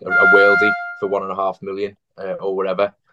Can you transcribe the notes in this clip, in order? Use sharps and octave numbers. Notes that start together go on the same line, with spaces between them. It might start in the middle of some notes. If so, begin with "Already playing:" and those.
F5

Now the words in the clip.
a worldie for one and a half million uh, or whatever.